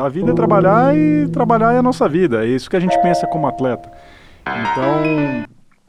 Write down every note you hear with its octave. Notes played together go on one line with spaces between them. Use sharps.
A#2 E3
E4 C#5 D#5 F5
C2
A#5
E4
D#7
D4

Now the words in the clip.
A vida é trabalhar e trabalhar é a nossa vida. É isso que a gente pensa como atleta. Então,